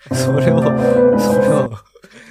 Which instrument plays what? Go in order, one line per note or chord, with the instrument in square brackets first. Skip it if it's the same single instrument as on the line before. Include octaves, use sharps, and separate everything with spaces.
[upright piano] C3 C5
C5
D2
D5
B3 C5
B4
G#3 B4
C5
C4 D5